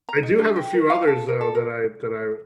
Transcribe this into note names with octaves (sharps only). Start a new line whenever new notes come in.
A#5
D#4
D4
G5
A#4
F5
A4
A#4
A4
A#4